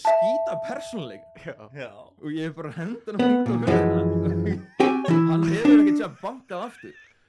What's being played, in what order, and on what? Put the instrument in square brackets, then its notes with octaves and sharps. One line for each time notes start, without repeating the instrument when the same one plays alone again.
[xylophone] E5 A5
[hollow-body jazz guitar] B3
A#2
F#2 E3 F3 G#3
C4 F#4 G4 G5 G#5
E3 E4
D4